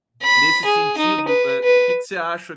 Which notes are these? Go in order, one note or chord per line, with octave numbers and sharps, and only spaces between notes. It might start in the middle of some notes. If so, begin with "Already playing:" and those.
B5
G#4
D#4
B4
B4